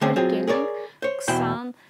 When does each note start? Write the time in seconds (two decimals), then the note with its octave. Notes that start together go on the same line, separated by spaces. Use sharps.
0.01 D3 A3 C4 C#4 G#4
0.16 F#3 C4 F4 G#4
0.47 G#4 A#4 C#5 D5
1.02 C5 C#5
1.28 E2 B2 E4 C5 G5